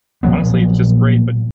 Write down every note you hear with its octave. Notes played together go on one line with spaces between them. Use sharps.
A#2 F3 F#3 B3